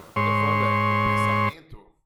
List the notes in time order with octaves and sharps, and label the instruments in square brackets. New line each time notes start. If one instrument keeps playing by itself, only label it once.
[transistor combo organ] G#2 C#5 C6